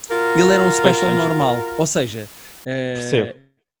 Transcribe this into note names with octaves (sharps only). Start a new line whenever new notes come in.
F4 F#4 A#4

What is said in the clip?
ele era um special normal. Ou seja, eh,